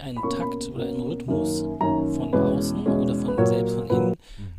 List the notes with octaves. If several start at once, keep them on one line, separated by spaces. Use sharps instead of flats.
B5
B2 A#3 C#4 C#6
B5
B2 A#3 C#4
F#2 D#3 A#3 C#4
F#2 D#3 A#3 C#4 A#5
E2 B2 G#3 C#4 B4
E2 B2 G#3 C#4
B4
A#2 F#3 A#3 C#5
A#2 F#3 A#3 B4